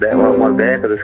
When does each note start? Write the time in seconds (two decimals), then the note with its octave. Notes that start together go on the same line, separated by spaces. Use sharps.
0.11 C4
0.16 G3 B3
0.33 C4